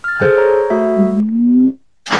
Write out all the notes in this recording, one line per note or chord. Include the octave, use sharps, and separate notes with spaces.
F6 A6
G#4 A4 C5 G6
C#5 A#5
A3 F#4 E5